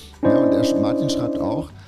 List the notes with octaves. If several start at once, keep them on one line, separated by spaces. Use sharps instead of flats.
C#4 D4 E4 C5 D5 D#5